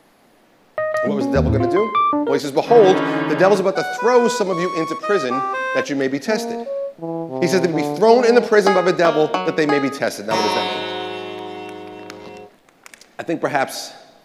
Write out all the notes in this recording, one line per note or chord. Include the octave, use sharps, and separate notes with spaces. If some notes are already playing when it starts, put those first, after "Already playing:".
D#5
D#5
G#3
C#4
D#2
A2
F4
C6
D6
D4
A#4
D3 E3 C#4 D#4
F#5
B4
C#6
D#5
G4
C5
A#3
C#5
E3
C3
D3
G#3
G#4
A#3
F#3
G#4
G#2 F#3